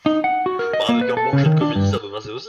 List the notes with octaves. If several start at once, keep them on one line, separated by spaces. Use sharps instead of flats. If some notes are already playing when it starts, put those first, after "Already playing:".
D#4
F#5
F#4
A#4
D#5
A#3
B4
A4
C#3
D#3
D4
G2